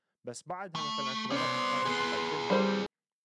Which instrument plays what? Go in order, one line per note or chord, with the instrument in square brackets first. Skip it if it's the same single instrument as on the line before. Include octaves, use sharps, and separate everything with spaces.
[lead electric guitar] A3
[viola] B3 C6 [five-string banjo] C#4 [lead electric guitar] C5 D5
[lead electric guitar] G#4 B4
[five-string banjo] G3 C5